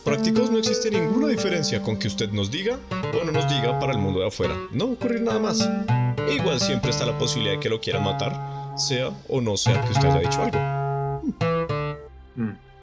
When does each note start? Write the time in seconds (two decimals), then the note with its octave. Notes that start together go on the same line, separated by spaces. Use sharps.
0.07 A3
0.36 A3
0.66 B3
0.94 A3
1.37 G3
2.91 F#3
3.03 D3
3.13 E3
3.34 C#3
4.44 F#3
5.01 G3
5.30 A3
5.60 G3
5.88 B2
6.18 D3
6.39 E3
6.61 G3
6.83 D3
7.92 C#3
9.66 B2
9.75 C#3
9.82 B2
9.95 C#3
10.24 C#3
10.53 C#3
11.41 E3
11.69 D3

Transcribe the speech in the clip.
prácticos no existe ninguna diferencia con que usted nos diga o no nos diga para el mundo de afuera. No va a ocurrir nada más. E igual siempre está la posibilidad de que lo quieran matar, sea o no sea que usted haya dicho algo. Mm.